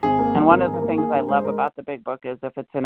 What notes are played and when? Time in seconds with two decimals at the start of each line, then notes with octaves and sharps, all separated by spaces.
0.03 G#1 G#4
0.19 A#3
0.34 G3
0.50 G#1 A#4
0.66 G#1 G#4
0.74 A#4
0.82 A#3
0.98 D#3 G#4
1.13 G2 A#4
1.28 G#3 C5
1.39 C5
1.45 G#3 A#4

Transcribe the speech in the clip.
And one of the things I love about the big book is if it's an